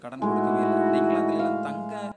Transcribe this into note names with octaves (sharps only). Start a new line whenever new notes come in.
A2 G#3 D#4 E4 F#4
F5